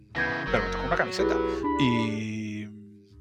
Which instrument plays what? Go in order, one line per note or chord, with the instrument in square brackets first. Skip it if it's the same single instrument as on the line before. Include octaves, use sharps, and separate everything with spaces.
[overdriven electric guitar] C#3 E3 [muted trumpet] B3 [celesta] G6 G#6 A#6
[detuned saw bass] F#1 [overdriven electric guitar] F#3 [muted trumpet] A#4
[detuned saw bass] B1 [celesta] E4 G4 G#4 [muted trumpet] B4
[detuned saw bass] D4 [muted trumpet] B5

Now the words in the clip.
Pero me tocó una camiseta. Y